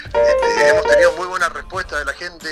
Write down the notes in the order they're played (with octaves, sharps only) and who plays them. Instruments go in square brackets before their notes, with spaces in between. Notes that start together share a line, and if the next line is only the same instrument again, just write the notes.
[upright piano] A#4 [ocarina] D5
[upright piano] C5
A#4
[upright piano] A4 [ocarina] D5
[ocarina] D#5
[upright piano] A#4 [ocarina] D5
[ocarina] C5